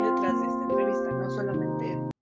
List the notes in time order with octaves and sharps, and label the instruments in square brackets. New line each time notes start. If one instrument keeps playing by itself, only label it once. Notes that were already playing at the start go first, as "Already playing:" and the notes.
Already playing: [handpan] C4 F4
A#3
G4 C5
C3
D#3 A#3 D#4
C3